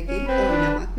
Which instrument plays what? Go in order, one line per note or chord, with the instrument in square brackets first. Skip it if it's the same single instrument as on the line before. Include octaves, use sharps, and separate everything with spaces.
[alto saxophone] C#4
[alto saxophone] C4 [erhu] B4
[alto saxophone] D4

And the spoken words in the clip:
gelip oynamak